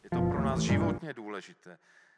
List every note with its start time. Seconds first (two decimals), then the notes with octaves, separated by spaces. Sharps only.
0.12 F#1 B2 F3
0.36 D#2 A2
0.52 A1
0.68 G2 A#2 G3 G#3
0.80 A#1 G2 A#2